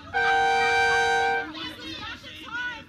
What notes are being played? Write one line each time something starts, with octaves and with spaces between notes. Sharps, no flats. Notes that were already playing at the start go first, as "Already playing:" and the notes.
A#4 F#5 G5